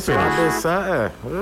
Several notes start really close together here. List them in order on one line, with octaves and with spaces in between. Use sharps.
F#4 G#4 A3 E4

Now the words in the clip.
Se o pênalti. ABC, é,